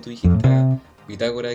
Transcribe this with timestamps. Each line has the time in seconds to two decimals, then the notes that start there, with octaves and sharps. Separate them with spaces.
0.24 F2
0.34 A2
0.44 C3